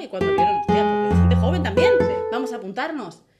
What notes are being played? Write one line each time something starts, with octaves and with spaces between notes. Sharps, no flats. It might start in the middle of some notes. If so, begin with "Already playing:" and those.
G4
G#5
G#3
F2
B4
A4